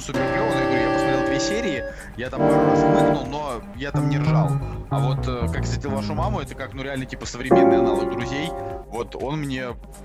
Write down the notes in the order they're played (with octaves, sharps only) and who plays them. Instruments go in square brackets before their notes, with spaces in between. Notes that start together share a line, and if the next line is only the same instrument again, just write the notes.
[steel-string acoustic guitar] F#2 E3 [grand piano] C3 [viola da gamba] D4 G4 [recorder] C#5
[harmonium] D3 D#3 G3 A#3 E4
[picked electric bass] D3
D#3
C#3
G#1
C#3
B1
E2
A#1
G#2
B1
[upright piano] F#3 G3 C#4 F4 G4